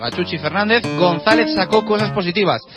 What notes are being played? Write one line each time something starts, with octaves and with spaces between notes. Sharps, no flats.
F#2
D3
D#4
D2
C5
C#3